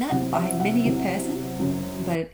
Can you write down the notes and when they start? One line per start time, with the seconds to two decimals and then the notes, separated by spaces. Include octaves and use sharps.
0.10 E2 C3 F#3 C4 F#5
0.34 E5
0.60 F#5
0.84 E2 C3 F#3 C4
1.60 F#2 C#3 F#3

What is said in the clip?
that by many a person, but